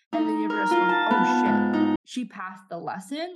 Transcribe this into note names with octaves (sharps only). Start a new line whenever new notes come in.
D#4
A#4
F4
A5
B3
G#2
D#4